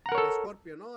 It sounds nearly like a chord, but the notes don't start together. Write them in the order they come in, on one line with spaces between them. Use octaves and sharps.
A#5 F#5 A#4 C#5 A4